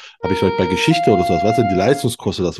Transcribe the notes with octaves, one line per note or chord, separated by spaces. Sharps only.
A#4
F5